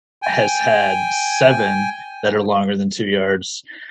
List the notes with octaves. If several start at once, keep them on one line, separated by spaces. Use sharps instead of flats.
G5 G#5